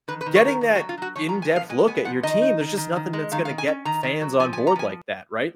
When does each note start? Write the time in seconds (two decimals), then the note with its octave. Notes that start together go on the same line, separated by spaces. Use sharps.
0.08 D#3 B4
0.21 B4
0.26 D#3
0.36 C#5
0.44 D#3 A#4
0.61 D#3
0.75 F#4
0.79 F#3
0.89 F4
0.98 F#3 F#4
1.16 F3 C#5
1.29 A#5
1.33 B3
1.42 G#5
1.51 F3 F5
1.69 G#3 G#5
1.87 B3 G#5
2.05 F3 F#5
2.23 D#3 D#5
2.42 D#4
2.60 D#3
2.77 D#3
2.96 D#3
3.13 G#3
3.32 D#3 F5
3.45 F5
3.49 D#3
3.58 G#5
3.68 C#4
3.85 D#3 A#5
4.03 D#3
4.21 F#3
4.40 F3 G#5
4.53 G#5
4.58 B3
4.67 A#5
4.76 F3 G#5